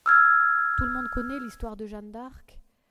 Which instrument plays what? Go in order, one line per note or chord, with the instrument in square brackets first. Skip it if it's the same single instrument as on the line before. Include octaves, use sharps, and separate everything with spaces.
[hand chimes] E6 F6 G#6